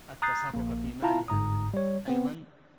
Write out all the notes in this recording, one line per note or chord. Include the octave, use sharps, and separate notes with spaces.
A#5 D#6 F#6 G6 A6 C7
A#1 A#3
E4 F4 F5 A5 A#5
G1 G#2 A#5 D#6
G3 C#5
B3 C4